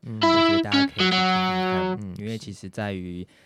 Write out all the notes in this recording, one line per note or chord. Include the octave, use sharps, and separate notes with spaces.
E4
C#4
F#3
F#3